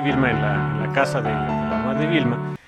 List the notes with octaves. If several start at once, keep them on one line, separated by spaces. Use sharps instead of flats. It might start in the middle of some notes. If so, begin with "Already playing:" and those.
Already playing: D3 F#5
D2
D3
F#3
F#3
C5
D3 D5
D2 F#5
A3 A5
A3
D3
F#3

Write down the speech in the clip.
Vilma en la, en la casa de, de, la mamá de Vilma